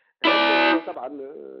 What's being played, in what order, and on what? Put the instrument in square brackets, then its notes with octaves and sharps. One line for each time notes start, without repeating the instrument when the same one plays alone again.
[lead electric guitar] E4 D5